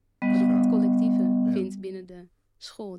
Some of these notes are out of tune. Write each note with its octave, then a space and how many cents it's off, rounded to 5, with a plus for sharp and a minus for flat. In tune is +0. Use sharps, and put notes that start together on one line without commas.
G3 +0 B3 +0 D#5 +0